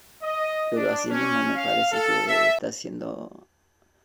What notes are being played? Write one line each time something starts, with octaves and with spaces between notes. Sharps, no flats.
D#5
D4
C#4
F5
A4
E5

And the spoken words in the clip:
pero asimismo me parece que está haciendo